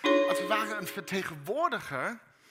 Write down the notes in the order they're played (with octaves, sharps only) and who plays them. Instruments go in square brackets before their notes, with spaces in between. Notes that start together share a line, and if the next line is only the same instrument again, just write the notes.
[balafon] D4 D#4 F4 G#4 C#5 C6